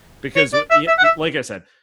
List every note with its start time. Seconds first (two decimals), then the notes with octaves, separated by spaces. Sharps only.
0.36 C#5
0.53 D5
0.70 E5
0.87 E5
0.98 F#5
1.04 E5